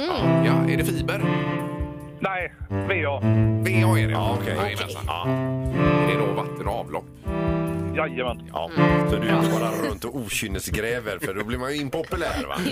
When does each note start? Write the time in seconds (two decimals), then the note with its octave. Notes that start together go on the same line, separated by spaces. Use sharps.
0.18 C3 E3
1.20 D3 F3
2.71 G2
3.22 A2
3.73 A2
4.22 G2
5.24 C3
5.74 D3 F3
7.25 E3 G3
8.77 D3 F3
9.27 E3 G3